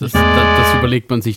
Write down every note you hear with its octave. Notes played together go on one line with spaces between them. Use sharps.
E2 G#3 A3 B3 D5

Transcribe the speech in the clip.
das, nicht nochmal. da, das überlegt man sich